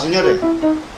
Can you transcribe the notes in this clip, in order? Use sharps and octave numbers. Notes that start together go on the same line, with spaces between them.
F#4
E4
D#4